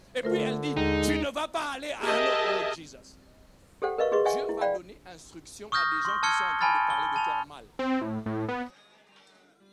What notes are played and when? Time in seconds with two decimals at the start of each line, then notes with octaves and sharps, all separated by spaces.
0.23 D3 A3 F4 A#4 C5
0.77 D#2 G#3 D#4
2.02 G4 G#4 A#4 D#5 E5 A5
3.82 G4 A4 C5 F#5 G5
3.98 A#4 B4 D#5 F5 C#6
4.12 F#4 G#4 B4 D#5 C#6
4.25 D#5 E5 F#5 G#5 C#6
4.49 E4
4.61 D5 F5 G5 B5
5.72 C#6 D#6 F6 G6 A#6
6.05 C6 C#6
6.23 A5 E6 F6 G#6 C#7 G7
6.61 G#5 A5 B5 F6 A6
6.90 G7
7.16 A5 F7
7.79 C4
8.01 A2
8.26 A2
8.49 B3